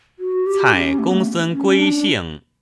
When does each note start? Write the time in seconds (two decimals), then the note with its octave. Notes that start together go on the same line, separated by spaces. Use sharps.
0.19 F#4
0.46 G4
0.73 C#4
0.99 A3
1.06 B3
1.14 A3
1.52 C#4
1.78 D4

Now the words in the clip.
蔡公孙归姓